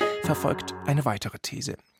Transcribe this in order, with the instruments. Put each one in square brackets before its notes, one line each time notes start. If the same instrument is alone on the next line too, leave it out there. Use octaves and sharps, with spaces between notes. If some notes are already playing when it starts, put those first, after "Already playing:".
[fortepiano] G#4 D#5
[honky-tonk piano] F#2